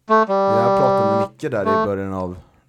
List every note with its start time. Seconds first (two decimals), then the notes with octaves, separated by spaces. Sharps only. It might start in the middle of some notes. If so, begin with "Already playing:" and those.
0.09 A3
0.28 G3
1.65 A3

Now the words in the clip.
jag pratade med Micke där i början av